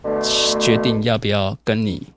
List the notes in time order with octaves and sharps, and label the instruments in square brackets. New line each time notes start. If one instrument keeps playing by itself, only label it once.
[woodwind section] B2 D3 A3